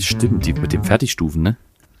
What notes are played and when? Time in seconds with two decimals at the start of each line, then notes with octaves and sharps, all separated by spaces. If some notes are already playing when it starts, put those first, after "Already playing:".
0.10 A2
0.26 G2
0.41 C2
0.56 D3
0.71 G#2
0.84 F#3